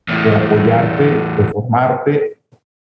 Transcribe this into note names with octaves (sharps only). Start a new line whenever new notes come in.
E2 A2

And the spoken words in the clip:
de apoyarte, de formarte,